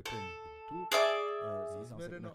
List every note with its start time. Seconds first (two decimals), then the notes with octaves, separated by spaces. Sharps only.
0.06 A4
0.92 G#4 D5 E5 D6